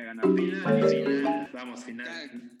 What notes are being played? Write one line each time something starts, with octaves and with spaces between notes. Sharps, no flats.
F#3 C#4 D#4 F#4 G4
F4
D#3 G#3 A#3 A4 C#5
G4 A#4 C#5 D5
C#4 G#4
D4 E5 G#5